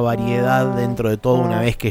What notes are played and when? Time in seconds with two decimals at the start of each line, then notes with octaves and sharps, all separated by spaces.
0.11 G3
1.32 F3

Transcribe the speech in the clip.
variedad dentro de todo una vez que